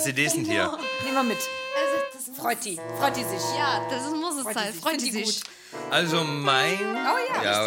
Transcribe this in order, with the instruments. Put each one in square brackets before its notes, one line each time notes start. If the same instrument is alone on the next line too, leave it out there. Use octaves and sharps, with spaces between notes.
[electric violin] C5
[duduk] C#5
[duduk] A#2 [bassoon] E3
[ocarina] A#5
[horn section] B2 D3 A#3 E4
C3 D#3 A#4
G4
D#4 F#4 F5
E3 C#4 D4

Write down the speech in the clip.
CDs sind hier. Nehmen wir mit. Also, Freut die. Freut die sich. Ja, das muss es sein. Freut die sich. Also mein. Oh ja, ja